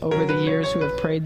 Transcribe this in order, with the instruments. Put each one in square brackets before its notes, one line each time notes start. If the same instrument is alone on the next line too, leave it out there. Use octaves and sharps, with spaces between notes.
[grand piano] C#3 F#3 C#4 A#4
B4
C#5
C#5
B4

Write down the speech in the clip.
over the years who have prayed